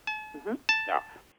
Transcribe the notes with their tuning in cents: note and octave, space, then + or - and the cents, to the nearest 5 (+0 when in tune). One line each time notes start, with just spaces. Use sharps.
A5 -45
A5 +0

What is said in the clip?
Mm-hmm. Now,